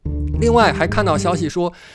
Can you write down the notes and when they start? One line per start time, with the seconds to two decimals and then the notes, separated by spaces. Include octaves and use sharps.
0.05 D2 D3
0.34 D#2 D#3
0.61 G2 G3
0.89 G#2 G#3
1.16 G2 G3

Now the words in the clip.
另外还看到消息说，